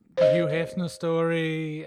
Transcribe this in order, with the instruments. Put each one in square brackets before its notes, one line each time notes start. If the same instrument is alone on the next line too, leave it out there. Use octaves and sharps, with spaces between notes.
[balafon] C5 D#5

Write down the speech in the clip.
The Hugh Hefner story.